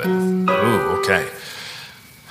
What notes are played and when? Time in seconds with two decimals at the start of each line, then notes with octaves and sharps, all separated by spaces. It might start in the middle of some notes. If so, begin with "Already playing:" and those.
0.04 F#3
0.48 G4 B4 C#5 B5 D#6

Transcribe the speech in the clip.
it. Ooh, okay.